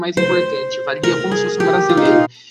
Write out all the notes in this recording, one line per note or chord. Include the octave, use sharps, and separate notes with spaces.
C5
A#4
G#4
G4
F4
D#4
F4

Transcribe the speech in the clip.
mais importante, valia como se fosse um brasileiro.